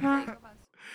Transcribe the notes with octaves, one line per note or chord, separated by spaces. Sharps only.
C#4